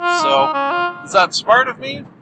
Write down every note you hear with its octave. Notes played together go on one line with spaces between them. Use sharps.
F4
D#4
D#4
C#4
F4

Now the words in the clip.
So, is that smart of me?